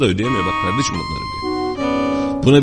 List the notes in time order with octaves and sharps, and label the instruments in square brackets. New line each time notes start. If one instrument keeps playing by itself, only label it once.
[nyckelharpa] D#4 C#6
C6
[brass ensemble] B3 D#4 F#4
[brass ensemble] G#1 C#4 [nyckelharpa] B3 D5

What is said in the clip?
da ödeyemiyor bak kardeşim bunları diyor. Buna